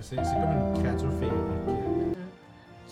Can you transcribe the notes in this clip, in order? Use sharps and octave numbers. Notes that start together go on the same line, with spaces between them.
E2 F5
G5
G3 F5
E5
G3 D5
E2
G3
G3
A4
E2 A#4
E2
E1 G4
E3 F4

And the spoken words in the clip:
C'est, c'est comme une créature féerique euh, Mm-hmm.